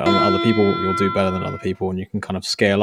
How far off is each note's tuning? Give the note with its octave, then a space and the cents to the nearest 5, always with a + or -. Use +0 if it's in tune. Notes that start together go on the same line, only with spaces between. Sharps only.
E4 +45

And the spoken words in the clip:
than other people you'll do better than other people and you can kind of scale